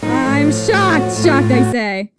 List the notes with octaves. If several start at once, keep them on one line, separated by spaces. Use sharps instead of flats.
F3 D#4
A2
F3
A2
F3 F#4
A2
F4
A2
F#4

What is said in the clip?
I'm shocked, shocked, I say.